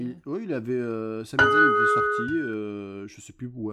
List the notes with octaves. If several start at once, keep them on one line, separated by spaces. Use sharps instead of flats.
G#4 F#6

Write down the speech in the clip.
Il, oui, il avait. Euh, Sami Zayn était sorti. Euh, je sais plus où.